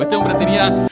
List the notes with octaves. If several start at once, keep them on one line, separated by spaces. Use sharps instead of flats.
D4
A5
C2 G5
D5
G3 E5
B2 G5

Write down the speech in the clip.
Este hombre tenía